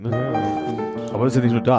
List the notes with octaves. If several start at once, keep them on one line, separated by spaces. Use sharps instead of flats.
D#2 D#5
D#3
G5
D#2
F#3 G5
A3 A4
A#2
A#2
A#2
A2